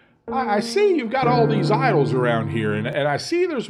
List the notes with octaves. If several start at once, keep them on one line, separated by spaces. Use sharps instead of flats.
A#3
D3 E3 A#3 C4 A#4 C5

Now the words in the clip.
I, I see you've got all these idols around here, and, and I see there's